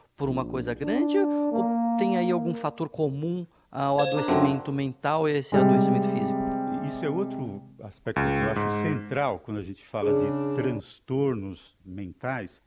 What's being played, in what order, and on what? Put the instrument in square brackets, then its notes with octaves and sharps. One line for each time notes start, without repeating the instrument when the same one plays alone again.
[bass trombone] A#1
D4
A#3
[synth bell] C5 F5 G#6
[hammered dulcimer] D4 A#4
[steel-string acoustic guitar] F#2 [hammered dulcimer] D3 F3 C4
[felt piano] C3 G3 G#3
[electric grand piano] C#2
G#2
[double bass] C#3 D4 [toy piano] G#4